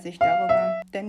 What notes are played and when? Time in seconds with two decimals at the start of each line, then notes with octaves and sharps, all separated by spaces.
0.21 F5
0.49 E5